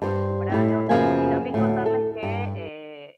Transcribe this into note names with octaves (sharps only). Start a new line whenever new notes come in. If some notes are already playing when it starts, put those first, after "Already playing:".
G2 C5
A2 E4 G4
F#2 C#3 F3 A#3 B3 G#5
D2 A2
A4
G2